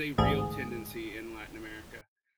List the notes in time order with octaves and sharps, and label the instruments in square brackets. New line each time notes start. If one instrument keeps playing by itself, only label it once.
[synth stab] A1 D2 G#2 G#4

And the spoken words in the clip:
a real tendency in Latin America.